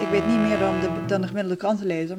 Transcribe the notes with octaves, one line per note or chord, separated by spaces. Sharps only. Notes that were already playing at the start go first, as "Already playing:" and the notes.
Already playing: E3
E2
E2
B2
F#3
B2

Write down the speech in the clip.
Ik weet niet meer dan de, dan de gemiddelde krantenlezer.